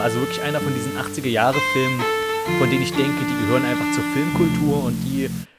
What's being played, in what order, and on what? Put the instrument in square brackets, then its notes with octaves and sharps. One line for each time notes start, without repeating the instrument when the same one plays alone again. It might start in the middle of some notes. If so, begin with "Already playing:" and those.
Already playing: [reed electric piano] G2 F3 [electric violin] A4
[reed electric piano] G2 G3 D4
[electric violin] C5
A4
[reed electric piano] F2 D3 F3 [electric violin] F4
[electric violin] D4
[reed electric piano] D2 C3 F3 A3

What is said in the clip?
Also wirklich einer von diesen 80er-Jahre-Filmen, von denen ich denke, die gehören einfach zur Filmkultur und die